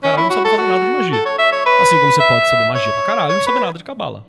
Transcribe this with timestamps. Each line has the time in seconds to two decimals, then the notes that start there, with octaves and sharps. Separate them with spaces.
0.04 C#4
0.17 E4
0.30 F#4
0.45 A4
0.58 F#4
1.12 A4
1.26 C#5
1.39 E5
1.52 C#5
1.66 B4
2.20 E5
2.75 C#5
3.29 C#5
3.47 B4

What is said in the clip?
caralho e não saber fazer nada de magia. Assim como você pode saber magia pra caralho e não saber nada de cabala.